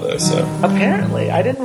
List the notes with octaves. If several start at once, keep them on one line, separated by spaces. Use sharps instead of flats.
D#3 F#3
G3
A2 E3